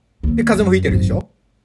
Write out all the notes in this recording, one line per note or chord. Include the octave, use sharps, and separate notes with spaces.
D#2
F#2
G#1 F#2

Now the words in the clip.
で、風も吹いてるでしょ？